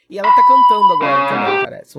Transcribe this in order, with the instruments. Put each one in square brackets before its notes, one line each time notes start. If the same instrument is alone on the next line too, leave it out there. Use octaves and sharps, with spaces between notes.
[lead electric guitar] B5
C#3
G#2
G4